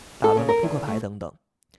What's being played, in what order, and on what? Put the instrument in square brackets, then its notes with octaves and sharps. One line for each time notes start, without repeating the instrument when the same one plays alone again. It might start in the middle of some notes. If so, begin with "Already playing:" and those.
[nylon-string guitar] A4
C#3
A#4
E2
A3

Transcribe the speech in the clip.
打乱的扑克牌等等。